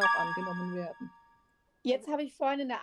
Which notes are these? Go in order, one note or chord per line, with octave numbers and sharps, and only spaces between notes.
A#5 D6 G#6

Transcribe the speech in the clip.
auch angenommen werden. Jetzt habe ich vorhin in der